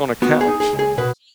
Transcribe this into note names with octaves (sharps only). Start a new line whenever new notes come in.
B3 F#4
G#4
D#4
G#4
C#2
G#4
B2 B4